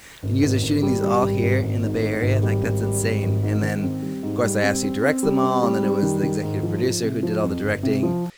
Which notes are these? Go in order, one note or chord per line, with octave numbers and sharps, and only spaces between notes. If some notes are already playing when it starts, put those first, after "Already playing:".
G#1
G#1
G#1
G3
G3
G#1
G#1
G#1
G#2
G#2
G#1
G3
G#1
G3
G#1
G#1
G#2
D#3
C4
G3
G#2
G3
C4
C4
C4
G3
C4
G3
G3
D#3
D#3
G#2
F3
F3
C3
F3
F2
G1
C3
F3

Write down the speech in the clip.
And you guys are shooting these all here in the Bay Area? Like, that's insane. And then, of course, I asked who directs them all. And then it was the executive producer who did all the directing.